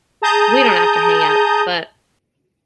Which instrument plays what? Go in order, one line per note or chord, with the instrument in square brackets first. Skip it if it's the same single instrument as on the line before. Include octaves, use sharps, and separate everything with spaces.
[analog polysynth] G#4 A5 A#5 D#6 G6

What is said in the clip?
We don't have to hang up, but